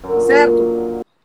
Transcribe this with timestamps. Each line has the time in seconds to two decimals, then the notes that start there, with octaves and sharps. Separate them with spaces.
0.04 F#2
0.10 D3
0.16 A#2